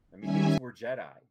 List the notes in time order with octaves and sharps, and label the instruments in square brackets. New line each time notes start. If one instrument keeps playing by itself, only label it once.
[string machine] D#3 G3 C#4 E5 G#5